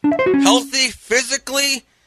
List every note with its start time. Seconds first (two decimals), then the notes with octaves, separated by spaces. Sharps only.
0.04 D4
0.12 E5
0.19 C5
0.26 F#4
0.34 C#4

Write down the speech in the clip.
Healthy physically,